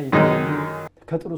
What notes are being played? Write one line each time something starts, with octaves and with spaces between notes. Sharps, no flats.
F#2 D#3 G#3 D#4